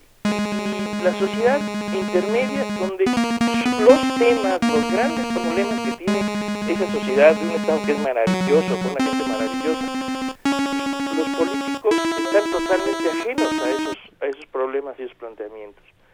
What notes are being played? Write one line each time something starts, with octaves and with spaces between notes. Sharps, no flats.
G#3
B3
A#3
A#3
B3
C4
A#3
G#3
F#3
C4
C#4
E4
D#4